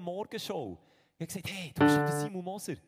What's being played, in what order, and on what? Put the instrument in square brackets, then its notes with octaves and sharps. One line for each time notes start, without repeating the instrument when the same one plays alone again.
[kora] D3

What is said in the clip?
Morgenshow? Ich habe gesagt, hey, du bist doch der Simon Moser.